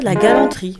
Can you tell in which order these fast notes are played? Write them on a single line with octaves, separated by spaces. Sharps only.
G#3 F4 D4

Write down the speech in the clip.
la galanterie.